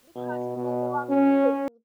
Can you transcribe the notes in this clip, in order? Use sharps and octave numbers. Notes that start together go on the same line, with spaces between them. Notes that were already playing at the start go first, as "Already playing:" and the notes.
B2
B2
C#4